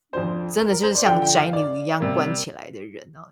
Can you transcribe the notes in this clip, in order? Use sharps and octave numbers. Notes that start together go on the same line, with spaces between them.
F2 F3 D4 C5
A#4
A#4
C5
D5
D3 F3 D4 G5
G5
F5
D5
C3 G3 A#3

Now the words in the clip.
真的就是像宅女一样关起来的人啊！